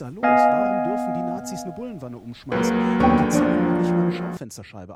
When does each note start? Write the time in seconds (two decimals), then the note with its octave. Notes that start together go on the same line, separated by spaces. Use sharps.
0.23 B3 D#5 F5 G#5
2.52 C#2 F#3 A#3 B4
3.00 D#2 D3 B3 B4 C#5 G5
3.33 F3 D4